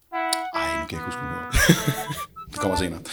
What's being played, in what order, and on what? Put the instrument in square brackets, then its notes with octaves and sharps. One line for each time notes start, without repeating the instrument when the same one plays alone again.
[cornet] E4 [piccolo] F#5
[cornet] E4
B3
[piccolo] B5
E6
D6
[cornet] A3 [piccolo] E6
[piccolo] E6
F#5
B5
D6
E6
[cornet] D4 [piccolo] D6
[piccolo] A5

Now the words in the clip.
ej, nu kan jeg ikke huske, hvad den hedder. det kommer senere.